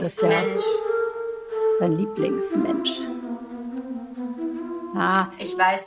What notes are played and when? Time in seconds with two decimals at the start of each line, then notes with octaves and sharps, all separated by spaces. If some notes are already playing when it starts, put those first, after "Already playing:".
0.18 A4
0.40 A#4
0.54 G#4
0.62 A4
0.84 A#4
1.50 A4
2.17 G4
2.50 E4
2.58 F4
2.66 E4
2.82 C4
3.05 B3
3.21 B3
3.27 A#3
3.49 B3
3.71 C4
3.93 A#3
4.15 B3
4.37 E4
4.54 E4
4.59 F4
5.43 F4
5.47 F#4